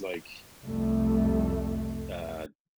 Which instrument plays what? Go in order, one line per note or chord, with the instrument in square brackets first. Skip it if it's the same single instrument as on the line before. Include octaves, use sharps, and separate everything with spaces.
[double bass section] C2 F2 G3 A3